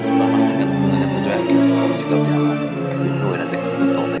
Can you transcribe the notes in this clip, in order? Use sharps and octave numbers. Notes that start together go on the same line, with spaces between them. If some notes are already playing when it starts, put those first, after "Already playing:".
Already playing: A#2 A3 C#4 E4 G5
A5
F2 C#3 G3 A5
A#5
A#2 F3 C#4 E4
D6
D3 A3 D4
E6
E2 C#3 F3
F6
A#2 F3 A#3 C#4 E6
F6